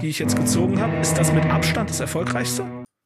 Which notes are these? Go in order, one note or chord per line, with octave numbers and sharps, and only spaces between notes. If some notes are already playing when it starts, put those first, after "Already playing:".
E2 G#2 B2 D3
F2 B2 D#3 E3
B2